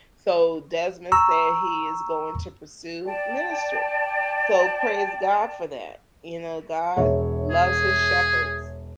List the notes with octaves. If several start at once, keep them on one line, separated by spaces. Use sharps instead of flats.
A#5 C#6 E6
D5 G5 A5
E1 C#5 E5
G#4